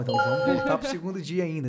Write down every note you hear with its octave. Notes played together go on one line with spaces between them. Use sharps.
C5 G#5 F6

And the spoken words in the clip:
Então vamos voltar pro segundo dia ainda.